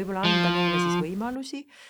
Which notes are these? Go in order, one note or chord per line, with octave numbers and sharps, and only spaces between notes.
F3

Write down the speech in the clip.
võib-olla anda neile siis võimalusi